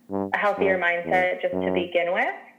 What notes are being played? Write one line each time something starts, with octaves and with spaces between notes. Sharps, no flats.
G2
F#2
E2
F#2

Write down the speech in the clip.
a healthier mindset just to begin with.